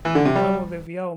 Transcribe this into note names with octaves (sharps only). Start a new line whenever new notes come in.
E3
D3
C3
G3